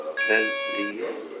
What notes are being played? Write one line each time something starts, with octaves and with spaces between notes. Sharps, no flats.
C#5 G#6 D7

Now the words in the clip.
the, the